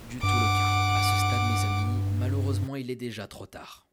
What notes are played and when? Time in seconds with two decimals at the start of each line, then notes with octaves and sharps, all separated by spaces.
0.23 G2 F#5 D6